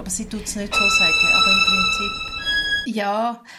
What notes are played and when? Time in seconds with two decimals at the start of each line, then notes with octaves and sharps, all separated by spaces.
0.74 E6
2.41 G#6